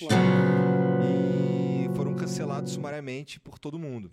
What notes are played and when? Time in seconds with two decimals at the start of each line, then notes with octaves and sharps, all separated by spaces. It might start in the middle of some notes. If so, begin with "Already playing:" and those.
0.09 A#2 C#3 F3 F#3 B3